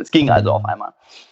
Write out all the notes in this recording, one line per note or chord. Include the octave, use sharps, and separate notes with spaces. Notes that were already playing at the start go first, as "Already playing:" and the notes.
C#3
A#2
G#2